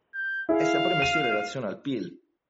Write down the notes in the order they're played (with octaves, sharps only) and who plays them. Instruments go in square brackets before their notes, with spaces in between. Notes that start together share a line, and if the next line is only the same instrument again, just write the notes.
[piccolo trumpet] G6
[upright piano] E4 G#4 [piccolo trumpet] F5
[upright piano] D#7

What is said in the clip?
è sempre messo in relazione al PIL,